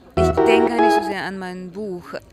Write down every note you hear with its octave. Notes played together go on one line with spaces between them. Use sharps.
E2 F#4 E5
E4 F#4 G4 A#4
E4 G#4 G#5